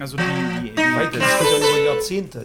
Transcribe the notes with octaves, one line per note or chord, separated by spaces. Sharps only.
F3
D#4
G3 C4
A4 B4
A4 B4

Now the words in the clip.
Also die. die, die Vikings das- geht ja über Jahrzehnte.